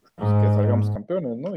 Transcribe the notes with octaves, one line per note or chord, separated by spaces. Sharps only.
G#2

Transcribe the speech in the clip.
pues que salgamos campeones, ¿no?